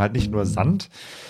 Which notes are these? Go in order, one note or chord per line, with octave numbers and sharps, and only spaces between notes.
D#2 G#2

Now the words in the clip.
halt nicht nur Sand,